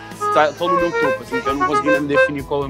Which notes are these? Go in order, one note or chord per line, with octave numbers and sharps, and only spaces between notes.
G#4
C#5
C5
A#4
C5
A#4
G#4
F#4
G#4
C5
C5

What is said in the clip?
estão tá, no meu topo, assim, que eu não consegui me definir qual é o